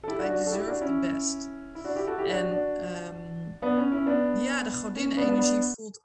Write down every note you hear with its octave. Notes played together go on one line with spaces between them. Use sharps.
A4
E4 G4
D4 F#4
D4 F#4
D4 F#4
A4
E4 G4
D4 F#4
C#4 E4
E4
D4 F#4
E4 G4
F#4 A4
E4 G4
D4 F#4
D4 F#4
B3 D4
C#4
C#4 E4
B3 D4
C#4
C#4
B3 D4
B3 D4
B3 D4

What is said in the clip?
I deserve the best. En um, ja, de godinnen-energie voelt